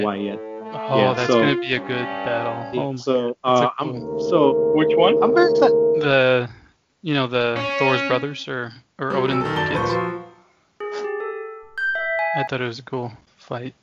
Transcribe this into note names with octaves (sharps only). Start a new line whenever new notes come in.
A2
A3
F4
G2 C#4
D#2 C#3 A3 A#4
C#4
F#3 G3
B1 E6
D#3 A4
F#2 D5 A5 G7
D#1 A#2 B4 C5 C#6
F3 F#3 C6
G#4
G4
A4
G6
E5
G#5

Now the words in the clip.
know why yet. Oh, Yeah, that's so- gonna be a good battle. Oh, so that's a uh, cool- I'm so Which one? I'm very excited. the you know the Thor's brothers or or Odin kids. I thought it was a cool fight.